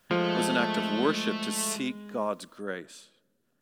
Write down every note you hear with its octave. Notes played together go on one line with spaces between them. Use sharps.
F3 G#3 A3 A4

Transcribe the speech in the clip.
was an act of worship to seek God's grace,